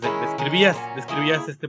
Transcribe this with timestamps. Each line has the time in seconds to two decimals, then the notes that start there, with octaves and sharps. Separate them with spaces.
0.02 D#3 G#3 C#4 E4
0.38 D#3 G#3 C#4
0.73 A#2 F#3 C#4
1.08 D#3 A#3 E4 G#4